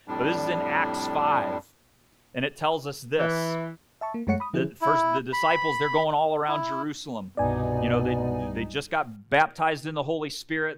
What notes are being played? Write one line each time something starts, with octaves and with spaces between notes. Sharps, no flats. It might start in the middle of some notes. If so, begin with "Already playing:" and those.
F2 A2 G3 D4
E3
E5 A5 C#6
A#3
F#2 G#3 A3 C#5 F#5 C#7
B5 D#6
D3 F3 C#4 E4 G#4
E4
B5
E4
C2 G2 B2 B3 D#4 D5 G#5